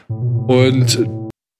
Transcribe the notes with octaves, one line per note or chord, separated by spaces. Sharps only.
A2
B2
A2
B2
A2
B2
A2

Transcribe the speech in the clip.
Und äh,